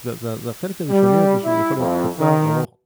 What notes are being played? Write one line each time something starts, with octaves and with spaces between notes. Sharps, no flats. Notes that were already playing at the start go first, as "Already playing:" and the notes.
G3
E4
F2
D#3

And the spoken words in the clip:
זה, זה, זה החלק הראשוני הזה שהוא יכול להיות קצר, ארוך,